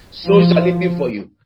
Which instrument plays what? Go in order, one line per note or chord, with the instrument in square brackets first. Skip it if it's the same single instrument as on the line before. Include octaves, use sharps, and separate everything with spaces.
[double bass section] F3